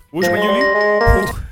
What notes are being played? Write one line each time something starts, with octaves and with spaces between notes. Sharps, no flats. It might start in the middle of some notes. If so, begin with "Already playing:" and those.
F3 A#6
G#3
C6
G3
A#6
G#3
A#6
A#3 A#6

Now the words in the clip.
Hoe is het met jullie? Goed.